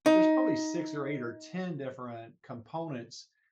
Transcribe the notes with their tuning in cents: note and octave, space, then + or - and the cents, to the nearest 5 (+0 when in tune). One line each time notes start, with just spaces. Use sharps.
D#4 +15